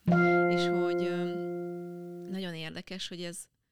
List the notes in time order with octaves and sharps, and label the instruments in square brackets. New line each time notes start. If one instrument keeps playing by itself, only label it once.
[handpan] F3 F5